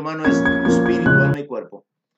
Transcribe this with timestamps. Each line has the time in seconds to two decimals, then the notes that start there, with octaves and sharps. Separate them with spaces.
0.25 F3 A#3 C#4 G#6
0.45 G#6
0.65 F3 A#3 C#4 G#6
0.86 G#6
1.06 C#3 F3 G#3 C#4 F#6